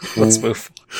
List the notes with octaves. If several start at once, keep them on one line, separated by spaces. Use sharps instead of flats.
A2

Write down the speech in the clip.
let's move.